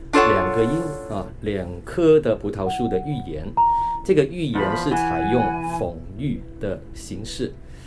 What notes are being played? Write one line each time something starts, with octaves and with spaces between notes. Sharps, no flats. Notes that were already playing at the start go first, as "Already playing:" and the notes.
D4 F4 A4 C#5 F#5
F#5
A#5
E2 F3 B5
E3 F#5 G#5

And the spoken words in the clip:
两个因啊，两棵的葡萄树的预言，这个预言是采用讽喻的形式，